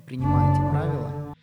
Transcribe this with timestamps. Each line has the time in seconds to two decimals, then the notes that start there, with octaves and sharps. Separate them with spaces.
0.21 F#1 D4
0.68 D3